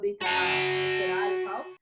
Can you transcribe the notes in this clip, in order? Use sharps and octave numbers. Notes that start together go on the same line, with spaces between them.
F#4 A5